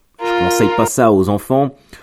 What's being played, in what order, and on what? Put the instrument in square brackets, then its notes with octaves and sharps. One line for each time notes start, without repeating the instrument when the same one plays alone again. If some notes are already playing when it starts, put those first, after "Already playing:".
[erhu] F4 [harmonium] A#4 A#5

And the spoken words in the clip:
je conseille pas ça aux enfants,